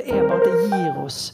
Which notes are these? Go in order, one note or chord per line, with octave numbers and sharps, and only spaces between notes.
D#2 D#3 G3 C4 A#4
A#4
C5
A#4
A#4
G5
C#3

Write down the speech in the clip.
det er bare at det gir oss